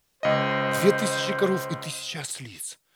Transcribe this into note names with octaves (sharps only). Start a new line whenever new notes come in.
C#2 C5 D#5